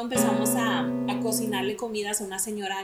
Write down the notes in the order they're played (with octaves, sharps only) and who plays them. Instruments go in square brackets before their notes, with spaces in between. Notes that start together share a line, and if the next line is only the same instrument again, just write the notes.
[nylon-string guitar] C3 A3 B3 G#4 A#4 C#5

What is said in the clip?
empezamos a, a cocinarle comidas a una señora